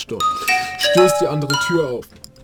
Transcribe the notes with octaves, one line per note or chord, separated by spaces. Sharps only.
D#6
F#5 A#6 D7 E7
D5 G#6 A#6 F#7
G#5 E6
B5 F6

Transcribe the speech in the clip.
stoppt. Stößt die andere Tür auf.